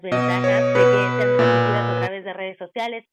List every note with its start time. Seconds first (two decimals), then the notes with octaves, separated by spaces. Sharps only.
0.12 B2 D#5
0.44 C#5
0.75 B2 B4
1.39 A#2